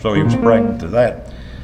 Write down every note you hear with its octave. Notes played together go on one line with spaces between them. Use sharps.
D#3
A#2
C4
A#3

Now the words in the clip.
So he was praying to that.